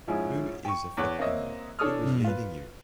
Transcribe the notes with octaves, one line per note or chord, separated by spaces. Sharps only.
G#2 F3 C#4 E4 G#4
G5 C#6
E2 C#5 D6 F#6
A#3 C4 C#5 D#5 E5
E3 D4 A4 C#5 D#6 F6
F4 B4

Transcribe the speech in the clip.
who is affecting you? Who is leading you?